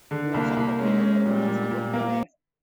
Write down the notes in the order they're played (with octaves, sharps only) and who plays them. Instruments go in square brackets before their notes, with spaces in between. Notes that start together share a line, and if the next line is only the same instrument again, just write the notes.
[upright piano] D3
[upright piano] C2 [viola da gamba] A#3
[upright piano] C2
[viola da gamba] G#3 [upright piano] C#4
[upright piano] C#4
[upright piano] A#2 [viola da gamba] G3
[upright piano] A#2
A#2
A#3